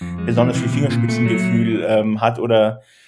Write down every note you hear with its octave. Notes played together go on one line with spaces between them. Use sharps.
F2
G#3
E3
C3
A#2
A#2
A3
F#3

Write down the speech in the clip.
besonders viel Fingerspitzengefühl ähm, hat oder